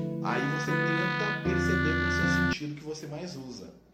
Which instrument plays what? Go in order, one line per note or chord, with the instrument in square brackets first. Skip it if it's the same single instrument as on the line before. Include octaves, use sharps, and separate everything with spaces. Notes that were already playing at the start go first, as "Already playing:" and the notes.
Already playing: [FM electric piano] D3 F3 A3 E4 B4
[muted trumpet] B3
[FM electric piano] D3 F3 A3 E4 B4 [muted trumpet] B3
[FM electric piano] E2 D3 F3 C4 F4 [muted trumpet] D4
[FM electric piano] E2 D3 F3 C4 F4